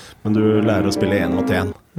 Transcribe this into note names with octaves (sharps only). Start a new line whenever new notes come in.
G#2
G2
G#2
A#2
G2
G#2
G#2
G3
G#3
C4
A#3
G#3